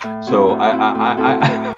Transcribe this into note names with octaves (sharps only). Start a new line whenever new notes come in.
A2
F#3 C4 E4
A2
F#3 C4 E4
A2
F#3 C4 E4 A4
A2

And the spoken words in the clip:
So I I I I,